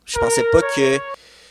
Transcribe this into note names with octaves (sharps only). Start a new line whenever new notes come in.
A#4
C#5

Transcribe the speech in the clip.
Je pensais pas que.